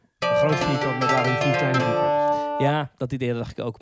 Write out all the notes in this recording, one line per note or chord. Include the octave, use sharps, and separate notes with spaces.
F3 D5
D3 F4
D4
D3
G4
D3 A4
G4
F4
D3 G4
F4
F3
C4
D3 D4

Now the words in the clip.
een groot vierkant met daarin vier kleine vierkantjes. Ja, dat idee dacht ik ook.